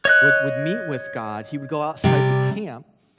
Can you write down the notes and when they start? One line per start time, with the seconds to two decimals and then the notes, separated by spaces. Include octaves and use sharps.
0.05 C#5 D#5 F#6
2.04 C3 G3